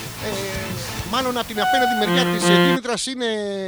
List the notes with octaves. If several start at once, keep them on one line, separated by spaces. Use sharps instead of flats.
F#5
F3
F3